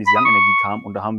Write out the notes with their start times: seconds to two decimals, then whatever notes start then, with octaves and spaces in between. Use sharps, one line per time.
0.07 B5
0.16 D#6
0.25 C#6